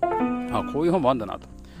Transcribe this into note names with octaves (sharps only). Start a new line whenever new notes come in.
F4
A4
B3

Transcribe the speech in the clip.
あこういう本もあるんだなと